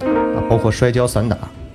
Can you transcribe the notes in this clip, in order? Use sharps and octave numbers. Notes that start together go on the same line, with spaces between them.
A#3 C4 D#4 A#4